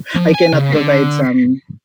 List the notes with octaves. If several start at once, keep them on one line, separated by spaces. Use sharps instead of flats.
F3
G#5
C#3
D3